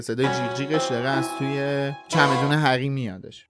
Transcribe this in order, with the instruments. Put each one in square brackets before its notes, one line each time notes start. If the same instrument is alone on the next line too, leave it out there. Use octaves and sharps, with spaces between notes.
[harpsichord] G3 B5 [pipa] C#4 [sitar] F#4
[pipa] E3 C4
[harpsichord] E4 [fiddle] G#5
[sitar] B2 A3 E4 [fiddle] B4 F5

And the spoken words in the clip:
صدای جیغ جیغش داره از توی چمدون هری میادش.